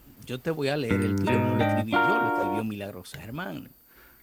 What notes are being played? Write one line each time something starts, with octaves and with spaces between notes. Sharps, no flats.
G2
G#2 B2 D#4
G#2 D4 D#5 G5
D4 F4 F#4 A#4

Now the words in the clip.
Yo te voy a leer el Twitter, no lo escribí yo, lo escribió Milagros Germán.